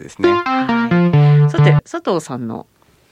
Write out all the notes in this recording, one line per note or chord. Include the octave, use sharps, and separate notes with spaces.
F4
C4
A#3
F3
D3
D3